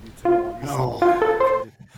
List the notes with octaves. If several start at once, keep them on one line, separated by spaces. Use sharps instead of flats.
F4
F4
A4
C5